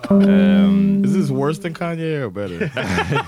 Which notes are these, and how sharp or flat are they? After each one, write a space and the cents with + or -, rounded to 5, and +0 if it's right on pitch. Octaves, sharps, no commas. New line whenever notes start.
G3 +15